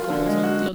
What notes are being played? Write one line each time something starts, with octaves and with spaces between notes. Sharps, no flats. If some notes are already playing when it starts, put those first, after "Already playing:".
Already playing: F#2 F4
D3
G#3
F#4